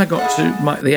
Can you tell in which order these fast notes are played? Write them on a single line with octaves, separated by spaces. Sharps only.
D#5 A4 F#5 E4 G#4